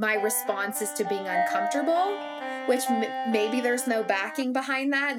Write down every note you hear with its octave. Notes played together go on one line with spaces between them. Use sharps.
B3 G5
C4
D4
D4 G5
D#4
F5
D#4
D#5
C4
D4 B5
G#5
B5
C4
C4 G5
D4
C4
D#4